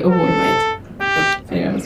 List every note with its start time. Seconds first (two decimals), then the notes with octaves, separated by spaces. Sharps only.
0.10 A4
1.01 G4